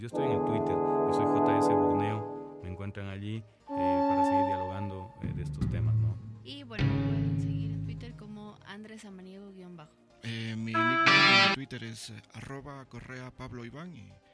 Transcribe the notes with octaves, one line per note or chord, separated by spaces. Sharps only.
E2 D3 E3 G#3 D4 G#4
C#4 A5
D2
A2
G#1 C#3
E4
G3 D5